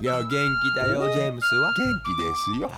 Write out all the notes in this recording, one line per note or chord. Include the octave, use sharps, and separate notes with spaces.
E6
F6
D#5
F6
D6